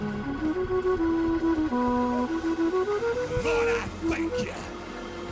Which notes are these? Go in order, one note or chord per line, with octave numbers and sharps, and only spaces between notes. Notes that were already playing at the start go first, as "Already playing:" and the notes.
Already playing: G#3
C#4
D#4
F#4
F#4
F#4
E4
E4
D#4
B3
E4
E4
E4
F#4
G#4
A#4
B4
B4
A#4
E4
E4
B4